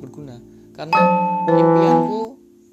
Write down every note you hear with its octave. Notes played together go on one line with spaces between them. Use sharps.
F3 F#3 C5 A5
E3 C5
B3 G#5